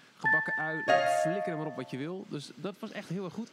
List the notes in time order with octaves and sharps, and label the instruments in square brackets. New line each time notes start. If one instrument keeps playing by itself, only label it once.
[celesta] A5 A6
[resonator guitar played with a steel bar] C#5 D#5 F5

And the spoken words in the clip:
gebakken ui. Flikker er maar op wat je wil. Dus dat was echt heel erg goed.